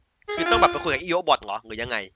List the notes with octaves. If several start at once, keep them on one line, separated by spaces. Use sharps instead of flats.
G#4
E4
F4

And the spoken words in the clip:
คือต้องแบบไปคุยกับอิโยบอทเหรอ หรือยังไง